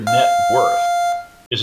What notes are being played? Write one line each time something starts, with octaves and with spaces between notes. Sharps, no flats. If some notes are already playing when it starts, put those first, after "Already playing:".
F5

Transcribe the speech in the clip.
net worth, is